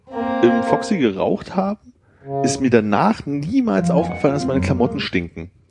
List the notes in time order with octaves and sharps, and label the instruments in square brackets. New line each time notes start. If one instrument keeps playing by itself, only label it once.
[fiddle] A#3 C4
[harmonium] C#3
[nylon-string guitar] F3
G#5
F#5
F4
C4
F#2
A#3
G#3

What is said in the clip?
im Foxy geraucht haben, ist mir danach niemals aufgefallen, dass meine Klamotten stinken.